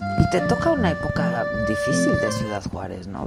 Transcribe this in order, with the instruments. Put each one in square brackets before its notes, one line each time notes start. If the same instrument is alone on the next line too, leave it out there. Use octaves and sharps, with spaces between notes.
[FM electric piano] G2 [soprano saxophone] F5
[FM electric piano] F3 D4 [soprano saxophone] D5
[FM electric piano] F2
C3 F3 A3
C2
C3 F3 A3 C4
[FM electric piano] A2 [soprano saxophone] C5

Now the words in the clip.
Y te toca una época difícil de Ciudad Juárez, ¿no?